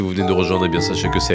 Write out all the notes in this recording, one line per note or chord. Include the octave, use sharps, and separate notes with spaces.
G4 A4 D#5 F#5
E4 A#5
G2 D3 G4 A4 B6
B1 D3 F5 F#5 A#5 B5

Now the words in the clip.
vous venez de rejoindre, eh bien sachez que c'est